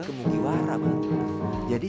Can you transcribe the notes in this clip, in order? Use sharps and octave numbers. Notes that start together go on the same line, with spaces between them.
D#3 G#3 D#4 F#4
D#3 G#3 D#4 F#4
D#3 G#3 D#4 F#4
D#3 G#3 D#4 F#4
G#2 F#3 D#4 F#4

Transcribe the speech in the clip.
Ke? ke Mugiwara baru Jadi